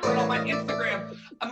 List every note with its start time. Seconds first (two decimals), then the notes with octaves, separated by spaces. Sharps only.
0.03 A2 E3 G3 A#3 C#4 C5 D5
0.19 B4 C#5
0.36 D#5 F5
0.52 D5 E5
0.68 D5 E5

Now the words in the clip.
turn on my Instagram, I'm,